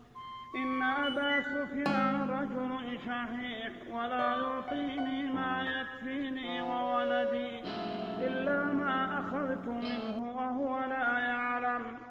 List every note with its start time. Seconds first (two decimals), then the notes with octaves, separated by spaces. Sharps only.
0.15 C6
0.52 C#6
1.03 F#7
1.29 B6
1.44 F#6
1.86 D#3 G#3 C4 C#4
4.19 D5
4.68 F#5
4.98 F#5
5.33 F#2
5.67 G#6
6.43 F3
6.81 C#5
7.64 F#2 G#3 A3 D4 E4 F4
9.82 A3 D#5